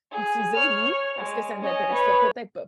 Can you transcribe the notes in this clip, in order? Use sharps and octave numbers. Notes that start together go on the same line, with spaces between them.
G#4
C#5 F6
C#5
G#3
C#4 D#5
B4 C#5